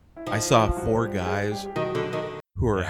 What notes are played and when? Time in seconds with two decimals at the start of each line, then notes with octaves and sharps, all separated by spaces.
0.16 E4
0.27 D#3 F3 D#4
0.52 E3 E4
0.69 F4
0.77 F#3 F#4
1.02 G3 G4
1.20 G4
1.26 G#3 G#4
1.51 G3 G4
1.66 G4
1.76 D#3 F#3 F#4
1.95 D3
2.13 D#3